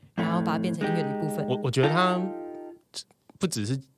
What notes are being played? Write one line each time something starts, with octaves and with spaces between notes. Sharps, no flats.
F2 A2 A3
G#3 D#4 G4
D#4 F4 G4 A4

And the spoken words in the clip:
然后把它变成音乐的一部分。我我觉得它不只是